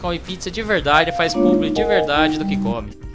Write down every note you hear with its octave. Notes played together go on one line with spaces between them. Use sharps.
F5
G#3 A#3 B3 D4 F4 C#5
D#4
A#4 D#5 F#5 G#5
D#4 G5
G3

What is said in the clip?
come pizza de verdade, faz publi de verdade do que come.